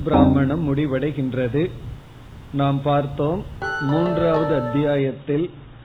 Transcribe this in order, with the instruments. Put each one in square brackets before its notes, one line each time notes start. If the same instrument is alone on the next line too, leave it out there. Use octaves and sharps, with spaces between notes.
[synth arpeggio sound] F2 G3 C4 C#4 D#4
[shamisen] G4 [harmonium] A4 [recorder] F#6
[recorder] D5 [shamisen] B5
[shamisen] A3
A#4 A5